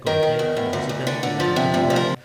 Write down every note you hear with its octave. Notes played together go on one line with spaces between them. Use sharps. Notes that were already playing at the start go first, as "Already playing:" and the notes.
D#3 A#4
D#3
E2
E2
D2
D2
D3
D3
F3
C3
D2
F3
A#4